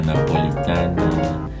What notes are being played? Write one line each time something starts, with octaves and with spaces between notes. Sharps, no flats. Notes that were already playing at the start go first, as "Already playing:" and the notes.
C#2 C#3 A#3 A#4 D#5
D#5 G#5
C#5 F5
C#5 F5
D#2 D#3 G#3 D#5 G#5
C#5 F5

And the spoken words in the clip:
napolitana,